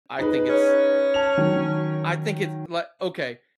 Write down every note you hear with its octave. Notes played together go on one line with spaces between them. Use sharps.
D#4 G#4 B4
C#4
A5 F7
D#3 F#3